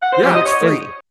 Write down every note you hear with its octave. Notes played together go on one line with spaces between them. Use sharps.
F#5
C5
G4
D#5
C#5